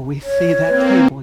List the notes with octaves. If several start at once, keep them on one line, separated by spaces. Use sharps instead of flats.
C#5
A#3 C4 B4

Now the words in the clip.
we see that table